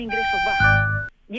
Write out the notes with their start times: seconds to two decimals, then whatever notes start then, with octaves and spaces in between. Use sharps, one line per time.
0.12 G5
0.60 G#1 D5 F#6